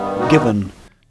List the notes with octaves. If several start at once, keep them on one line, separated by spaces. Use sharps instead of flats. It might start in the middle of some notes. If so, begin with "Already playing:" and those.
Already playing: G2 D#3 G3 B3
D#4 F#4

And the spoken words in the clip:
given?